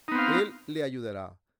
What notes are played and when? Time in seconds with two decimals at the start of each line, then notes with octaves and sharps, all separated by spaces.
0.08 D#4
0.12 B3
0.15 C4
0.18 F5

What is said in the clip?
Él le ayudará